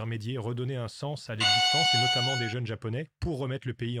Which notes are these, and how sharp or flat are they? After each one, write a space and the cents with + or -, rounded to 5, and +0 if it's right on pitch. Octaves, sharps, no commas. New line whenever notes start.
F#5 -10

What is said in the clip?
remédier, redonner un sens à l'existence, et notamment des jeunes japonais, pour remettre le pays